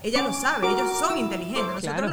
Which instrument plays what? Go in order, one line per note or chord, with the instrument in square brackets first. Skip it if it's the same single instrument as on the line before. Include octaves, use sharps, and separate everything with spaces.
[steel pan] C#4 D6
F#4 A#4 D6
E4 E6
A4 C5 D6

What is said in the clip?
Ella lo sabe, ellos son inteligentes. Nosotros Claro.